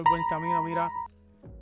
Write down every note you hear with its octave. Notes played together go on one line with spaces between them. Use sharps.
A#5 B5